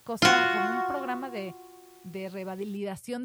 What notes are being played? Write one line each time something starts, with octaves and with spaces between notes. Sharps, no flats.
F4 F#4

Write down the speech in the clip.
cosa, como un programa de de revalidación